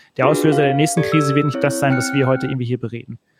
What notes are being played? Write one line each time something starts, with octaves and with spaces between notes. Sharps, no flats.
D4 F4 F#4 G#4 B4
F5
G4 A4 D5 G#6
E6
C4 E4 C#5
C4 G5 F6 F#6 C#7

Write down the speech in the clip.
der Auslöser der nächsten Krise wird nicht das sein, was wir heute irgendwie hier bereden.